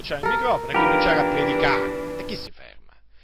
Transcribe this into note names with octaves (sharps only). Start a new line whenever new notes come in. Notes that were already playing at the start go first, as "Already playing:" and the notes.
A4 A#4
E3 F3 B3 D4 D#4 G4 A#4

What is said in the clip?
c'è il microfono, e cominciare a predicare. E chi si ferma?